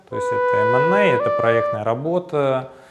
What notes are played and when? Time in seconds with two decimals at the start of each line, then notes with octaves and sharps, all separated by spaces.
0.14 B4
1.20 D5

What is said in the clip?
то есть это M&A, это проектная работа,